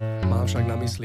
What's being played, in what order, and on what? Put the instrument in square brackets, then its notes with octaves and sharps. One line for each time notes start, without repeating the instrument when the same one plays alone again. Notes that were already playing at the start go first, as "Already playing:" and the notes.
Already playing: [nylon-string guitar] A2
[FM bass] F#2
[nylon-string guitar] A#2